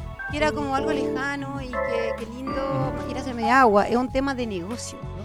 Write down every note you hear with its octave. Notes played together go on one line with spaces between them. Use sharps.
G5
G#2 A3
A3 D4 E4 G4 A4
C3
C5 C#5 E5 A5 B5 C6
A2 F#3 C#4 D4 D6
G#5